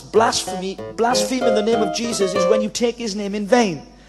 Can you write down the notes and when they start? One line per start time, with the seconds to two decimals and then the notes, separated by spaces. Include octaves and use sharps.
0.15 A2
0.47 F#3
0.78 A2
1.10 F3 G#3
1.41 C3 D#5 F5
1.72 D#3 G#3 D#5 F5
2.04 C#3 D#5
2.12 E5
2.20 C#5 D#5
2.35 F#3 C5 D5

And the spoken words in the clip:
Blasphemy, blaspheme in the name of Jesus is when you take his name in vain,